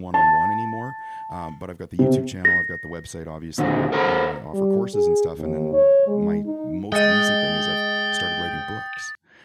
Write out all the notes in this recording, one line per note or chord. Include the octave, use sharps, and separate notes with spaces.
A5
C3
A#6
A#2 D3 D#3 C4 F#4
A4 A#4 C5 F#5 A#5 B5
G3
G#4
D#2
C#5
G#3
D#4
G#3 D#5 G5 D#6 A6 C#7